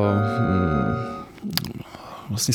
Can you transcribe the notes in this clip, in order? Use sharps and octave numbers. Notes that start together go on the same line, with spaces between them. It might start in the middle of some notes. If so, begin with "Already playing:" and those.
C2 A#3 C#5 F5 F#5 D#6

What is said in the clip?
uh, vlastně